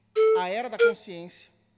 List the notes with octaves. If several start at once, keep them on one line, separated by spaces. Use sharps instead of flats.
A4
A#4